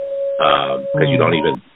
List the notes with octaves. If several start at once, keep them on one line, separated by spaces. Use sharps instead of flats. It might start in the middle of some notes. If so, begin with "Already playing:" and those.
Already playing: C#5
B5
A#5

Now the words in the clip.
because you Mm. don't even